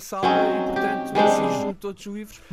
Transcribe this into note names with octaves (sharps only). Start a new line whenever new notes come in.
F#3 C4 C#4 D#4
G4
G3 G#3 C4 D4